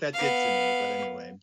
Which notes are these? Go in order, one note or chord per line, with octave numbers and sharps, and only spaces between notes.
B3 F5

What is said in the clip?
that did to me, but anyway,